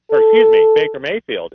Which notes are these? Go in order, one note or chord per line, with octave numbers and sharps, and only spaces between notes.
A4